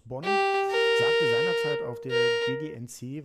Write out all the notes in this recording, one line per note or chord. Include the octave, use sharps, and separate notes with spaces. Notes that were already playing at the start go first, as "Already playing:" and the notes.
G4
A#4
A#4